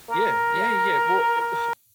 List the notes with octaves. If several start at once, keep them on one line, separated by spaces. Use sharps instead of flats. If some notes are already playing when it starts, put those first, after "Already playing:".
A#4
A#4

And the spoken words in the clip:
Yeah, yeah, yeah. Well, it-